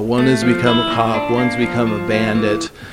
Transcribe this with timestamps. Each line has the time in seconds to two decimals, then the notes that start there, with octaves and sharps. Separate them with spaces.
0.18 A3
0.42 F3
0.66 E4
0.90 A#2
1.14 D4
1.38 A#3
1.62 F3
1.87 F3
2.11 A#3
2.35 E3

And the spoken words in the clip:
One has become a cop. One's become a bandit.